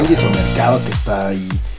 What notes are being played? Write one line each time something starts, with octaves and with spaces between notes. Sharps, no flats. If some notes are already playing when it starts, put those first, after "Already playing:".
A#1 A#2 A#4